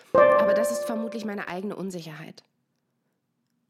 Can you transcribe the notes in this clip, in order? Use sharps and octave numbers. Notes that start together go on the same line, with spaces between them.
C5 D5